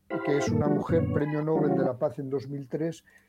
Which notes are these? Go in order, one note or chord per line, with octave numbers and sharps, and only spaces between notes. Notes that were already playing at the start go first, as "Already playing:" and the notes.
E4 G4 C5 F5 B5
G2 A#2 A#3 A4
F3 G3 A3 D4 F#4
F#2 A#2 D3 B3 C#5
G#5 B5
E3 G3 C#4 F4 F#4